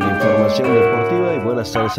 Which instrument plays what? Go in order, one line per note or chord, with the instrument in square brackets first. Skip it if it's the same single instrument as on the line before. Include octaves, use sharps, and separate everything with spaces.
[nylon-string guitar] G#3 D#4 F4 [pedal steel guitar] G4
[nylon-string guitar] G#3 A3 C#5
[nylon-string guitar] A2 D3 A#4 [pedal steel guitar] E4 F#4
[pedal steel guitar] F#5 C6 D#6